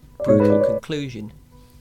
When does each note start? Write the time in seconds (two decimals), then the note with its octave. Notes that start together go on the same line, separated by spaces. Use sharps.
0.20 D5
0.28 G#2 C#5
0.40 B4
0.50 D5
0.61 C#5